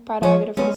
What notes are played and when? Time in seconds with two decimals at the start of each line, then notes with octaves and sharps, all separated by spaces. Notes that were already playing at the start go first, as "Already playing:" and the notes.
0.22 F3 C#4
0.57 G#3 B3 C#4